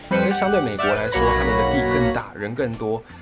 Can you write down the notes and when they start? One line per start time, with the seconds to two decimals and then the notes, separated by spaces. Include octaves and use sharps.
0.10 F2 G3 B4 C5 B6 C#7
0.31 G4 F#5
0.78 D5 E5 F#5 F6 G6
0.92 B4
1.11 B1 A#3 F#4 C#5 B5 A#6